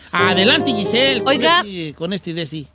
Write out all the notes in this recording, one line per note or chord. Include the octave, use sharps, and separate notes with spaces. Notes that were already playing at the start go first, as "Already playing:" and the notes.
G#2 D#3 G3 G4
F4
D#4
F4
G#4
G4
A#4